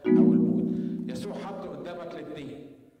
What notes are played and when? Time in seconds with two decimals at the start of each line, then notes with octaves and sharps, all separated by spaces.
0.05 F3 G#3 A#3 B3 D#4 F#4